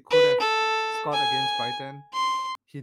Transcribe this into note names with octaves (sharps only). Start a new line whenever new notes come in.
B4
A4
G#5
C6